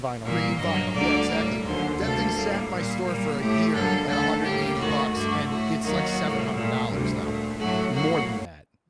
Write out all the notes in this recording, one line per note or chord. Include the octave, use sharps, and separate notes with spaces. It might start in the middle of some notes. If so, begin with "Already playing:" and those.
A#2 G3 A#3
G2 F#3 A#3 D#5
D2 D3 G3 A#3 D5
A2 G3 A#3
D#2 D3 F#3 C5
D2 C3 G3 A#3 A4
A2 G3 A#3
A#2 G3 A#3
A#2 G3 A#3
A2 A3 G4
F#2 D3 G3 A#3 A4
D#2 D3 A3 A4
A2 G3 A#3 G4
D#2 D#3 A3 F#4
G2 D3 A3 F#4
A2 A3 F#4
D#2 D#3 F#3 A#3 F#4
A2 G3 A#3
A#2 A3
D2 C3 G3
A#2 A3
A2 F#3 A3 F#4
A2 F#3 A#3 F#4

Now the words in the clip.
vinyl. green vinyl. Yeah, exactly. That thing sat in my store for a year at 180 bucks and it's like $700 now. more than that.